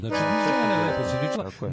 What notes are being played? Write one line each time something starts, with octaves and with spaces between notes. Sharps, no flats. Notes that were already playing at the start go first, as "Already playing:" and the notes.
D#4 B4 D5 G#5
C4 G4 D5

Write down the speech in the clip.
Znači Da, žena je lepo se je.